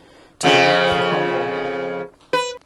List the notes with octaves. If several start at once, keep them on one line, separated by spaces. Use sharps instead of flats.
F2 C#3 F3
B4